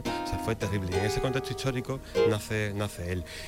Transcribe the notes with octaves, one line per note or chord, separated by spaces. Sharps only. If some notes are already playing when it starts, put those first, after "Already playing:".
C4 D#4 F4 G#5
E3
G4 G#4 F#5 G#5
F4 G#4 A#4 C5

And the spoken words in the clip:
O sea, fue terrible. Y en ese contexto histórico nace, nace él.